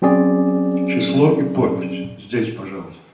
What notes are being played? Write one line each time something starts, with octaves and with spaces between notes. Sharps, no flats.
F#3 C4 C#4 G#4 D5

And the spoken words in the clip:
Число и подпись. Здесь, пожалуйста.